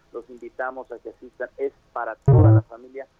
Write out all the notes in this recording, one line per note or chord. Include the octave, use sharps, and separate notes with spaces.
C#3
B2
G#2
A2